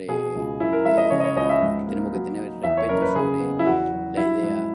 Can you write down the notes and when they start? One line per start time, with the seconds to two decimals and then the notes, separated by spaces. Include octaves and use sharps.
0.08 B2 G#4
0.35 C#2
0.60 F#2 E4
0.73 A#4
0.85 G#3 E5
0.97 D#5
1.10 C#3 C#5
1.20 D#5
1.24 C#5
1.36 C#2 D#5
1.49 E5
1.62 G#2
1.87 A#3
2.13 F#3
2.38 D#4
2.63 E2 E5
2.77 C#5
2.89 F#1 A#4
3.02 B4
3.15 C#3 G#4
3.40 B3
3.59 E4
3.66 E2 F#4
3.92 F#3
4.17 F#3 E4
4.43 G#2